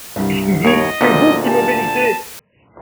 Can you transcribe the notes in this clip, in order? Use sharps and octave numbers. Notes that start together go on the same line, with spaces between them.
C2 G2 G3
D#2 C#5 D#5
D2 A#2 A6 C#7
G4 G#5 A5